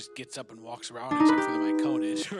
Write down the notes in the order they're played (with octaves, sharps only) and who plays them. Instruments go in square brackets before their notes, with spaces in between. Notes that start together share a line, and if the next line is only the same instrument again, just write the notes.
[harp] D4
D#4
B4
G4